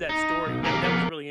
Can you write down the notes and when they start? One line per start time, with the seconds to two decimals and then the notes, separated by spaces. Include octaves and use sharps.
0.09 D#4
0.47 B1
0.62 D#2 C#3 A#3 G4 A#5
0.83 F2 A#3 B3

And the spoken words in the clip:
that story. That that was really